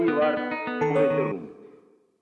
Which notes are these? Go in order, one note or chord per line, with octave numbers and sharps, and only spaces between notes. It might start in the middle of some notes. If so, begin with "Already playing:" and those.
Already playing: A4
B3
B3
B3
D#4
B3
D#3 A4 A5
B3 C#5 C#6
D#3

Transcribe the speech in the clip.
llevar por este rumbo.